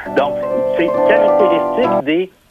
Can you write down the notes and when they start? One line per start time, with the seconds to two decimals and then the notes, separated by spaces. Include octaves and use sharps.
0.05 B2 G3 D4 E5
0.43 C5
0.51 D5
0.88 C5
0.94 E3 B3 D4 D5
1.06 E5
1.16 F5
1.28 G4
1.39 F4
1.83 B2 G3 E4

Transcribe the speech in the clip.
Donc, c'est caractéristique des